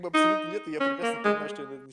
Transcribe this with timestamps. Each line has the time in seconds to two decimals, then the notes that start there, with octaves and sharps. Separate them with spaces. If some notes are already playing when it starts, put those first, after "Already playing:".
0.14 D#4
0.81 C#4
1.03 A#3
1.24 G#3